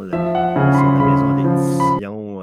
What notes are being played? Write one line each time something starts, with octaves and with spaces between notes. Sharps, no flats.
F3 E5
F#5
C#3 G#5
B5
C6
C#3 B5
F3
B5